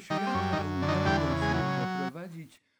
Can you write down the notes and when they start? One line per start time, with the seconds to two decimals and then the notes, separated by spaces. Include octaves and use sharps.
0.10 D#3 G3 D#4
0.27 C4
0.34 F#2 C#4
0.52 D#3 D#4
0.59 F#2
0.82 D3
0.88 D#3 D#4
1.06 E2 G3 G4
1.30 C#3
1.42 G#3 G#4
1.54 F#3